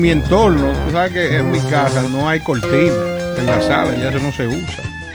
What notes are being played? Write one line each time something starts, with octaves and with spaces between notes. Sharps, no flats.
C#2
C3
F3
E2 C4 D#4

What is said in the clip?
mi entorno, tú sabes que en mi casa no hay cortina en la sala, ya eso no se usa.